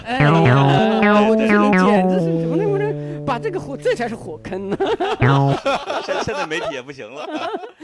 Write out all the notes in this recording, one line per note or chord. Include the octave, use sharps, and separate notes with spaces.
D3
E3
B2
C#3
A3
G#3
A3
G#3
F#3
G#3
F#3
E3
D3
C#3
B2
A2
G#2
B2
C#3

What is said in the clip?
哎呀，我就说你简直是怎么能不能把这个火，这才是火坑呢？现 现在媒体也不行了， 啊